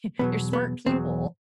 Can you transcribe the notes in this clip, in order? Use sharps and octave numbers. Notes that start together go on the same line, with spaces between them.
E2 B2 F#3 B3
B3
E2 B2 F#3 C4